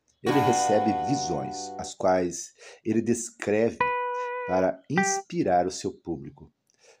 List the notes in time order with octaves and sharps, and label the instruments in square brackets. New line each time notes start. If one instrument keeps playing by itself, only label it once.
[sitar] G2 F#4
[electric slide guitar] B4
G4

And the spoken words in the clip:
ele recebe visões, as quais ele descreve para inspirar o seu público.